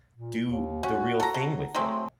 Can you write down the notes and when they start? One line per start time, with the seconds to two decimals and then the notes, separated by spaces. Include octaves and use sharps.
0.16 A#2
0.46 D#2
0.83 C#4 F#4
1.20 A4 A#5
1.34 F#3
1.75 F#3 G#3 A3 C4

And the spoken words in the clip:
do the real thing with it,